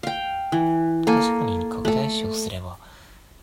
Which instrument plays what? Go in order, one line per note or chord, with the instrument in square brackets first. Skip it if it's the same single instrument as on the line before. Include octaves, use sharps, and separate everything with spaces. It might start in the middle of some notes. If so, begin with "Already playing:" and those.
[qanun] F5 G5
E3
A#3 A4 G#5
A3 A4